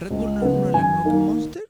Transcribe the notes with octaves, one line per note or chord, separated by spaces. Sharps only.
C#2
C#3 G#3 B3
F#2 G#5
D#3 A#3